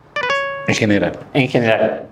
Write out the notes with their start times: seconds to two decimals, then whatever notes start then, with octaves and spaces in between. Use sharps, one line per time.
0.16 D5
0.23 B4
0.30 C#5